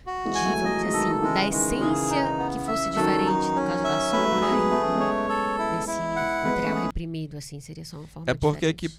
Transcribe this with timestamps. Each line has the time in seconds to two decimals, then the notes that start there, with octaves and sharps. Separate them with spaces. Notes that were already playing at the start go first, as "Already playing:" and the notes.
0.07 F#4
0.25 E3 G#3
0.35 G#5
0.45 F#3 A3
0.64 F#3 A3 D#5
0.85 G#3
0.93 D#3 F#3 A4
1.18 D#3
1.22 C#3 E3 G#3
1.52 D#3 G#3
1.81 C#3 E3 G#4
2.10 D#4
2.39 B3
2.68 E5
2.96 D#3 F#3 A4
3.26 D#4
3.55 C#4
3.84 E5
4.12 F#3 A3 B4
4.32 F#3 A3
4.41 G#4
4.51 G#3 B3
4.71 A3 B3
4.83 C#4
4.95 G#3 B3
5.00 C#5
5.29 A4
5.58 E4
5.87 E4
6.16 F#5
6.45 G#3 B3 B4
6.64 A3 C#4
6.74 G#4